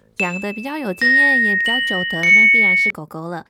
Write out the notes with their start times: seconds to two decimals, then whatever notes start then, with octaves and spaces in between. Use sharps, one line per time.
0.20 E7
1.02 A#6
1.66 F#7
2.23 C#7